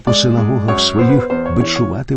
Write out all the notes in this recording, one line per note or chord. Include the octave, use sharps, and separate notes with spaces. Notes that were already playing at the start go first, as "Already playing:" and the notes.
G#3 D5
G#3
F#2 C#5
B3 C5
B4
C5
E2 C5
C#5
E3 C#5
C#5